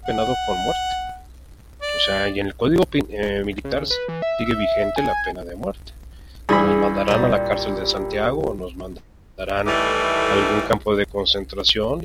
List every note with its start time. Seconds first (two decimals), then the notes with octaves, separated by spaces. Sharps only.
0.05 F#5
1.82 D5
3.64 C#3
3.90 B4
4.08 E3
4.22 E5
4.46 E5
4.96 G#5
6.49 G2 E3 G#4 B5
7.08 A#2 G3
9.67 A2 D#3 E3 G3 A3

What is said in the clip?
penado con muerte. O sea, y en el código eh, militar sigue vigente la pena de muerte. Entonces nos mandarán a la cárcel de Santiago o nos mandarán a algún campo de concentración